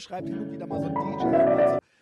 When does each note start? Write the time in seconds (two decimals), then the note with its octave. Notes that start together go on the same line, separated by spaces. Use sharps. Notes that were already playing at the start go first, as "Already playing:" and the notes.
0.19 D3 A3 C#4 E4
0.70 E2 D3 G3 C#4 G5
0.96 B5
1.20 B2 F#3 C#4 E4 F#5
1.33 E5
1.46 D5
1.58 D5